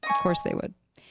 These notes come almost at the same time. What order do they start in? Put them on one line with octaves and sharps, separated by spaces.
D#5 C#6 G#5